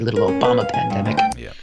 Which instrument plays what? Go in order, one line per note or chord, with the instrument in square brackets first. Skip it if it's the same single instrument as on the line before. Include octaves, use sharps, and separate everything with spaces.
[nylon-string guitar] A#4
C#4
B4
F5
G#5
G2
D2
G5